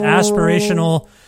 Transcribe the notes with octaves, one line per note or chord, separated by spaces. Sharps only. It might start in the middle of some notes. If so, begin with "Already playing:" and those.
Already playing: G#3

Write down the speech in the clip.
aspirational